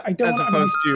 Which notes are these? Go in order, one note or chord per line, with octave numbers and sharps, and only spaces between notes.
D#7
D#6
D#6
F6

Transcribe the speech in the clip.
I don't. As wanna, opposed I mean,